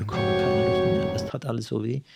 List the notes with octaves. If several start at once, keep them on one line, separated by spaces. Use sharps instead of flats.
F1 G#2 F3 F#4 G4 C#5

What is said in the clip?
bekomme keine Luft mehr. Das tat alles so weh.